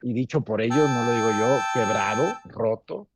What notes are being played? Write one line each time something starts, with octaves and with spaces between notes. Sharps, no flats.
G5 A5 E6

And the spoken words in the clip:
y dicho por ellos, no lo digo yo, quebrado, roto.